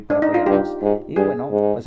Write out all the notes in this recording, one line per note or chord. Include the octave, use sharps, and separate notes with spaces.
D4
D#4
F4
G2 G4
G#2
G2 G#4
G#2